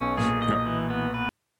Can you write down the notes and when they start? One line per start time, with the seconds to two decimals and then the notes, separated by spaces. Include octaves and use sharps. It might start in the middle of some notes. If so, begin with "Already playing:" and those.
Already playing: B1 B2 C#4
0.17 A#2 G#4
0.42 D#5
0.66 E3
0.90 B3
1.14 B4